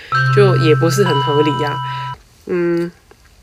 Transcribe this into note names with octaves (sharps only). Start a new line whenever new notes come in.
C3 E6 G6
B5 F#7